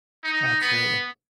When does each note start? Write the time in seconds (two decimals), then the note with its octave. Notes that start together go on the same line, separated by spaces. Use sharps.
0.24 D#4
0.61 B3